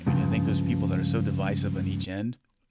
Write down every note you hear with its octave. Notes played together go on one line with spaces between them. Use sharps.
C#2 G2 C#3 F3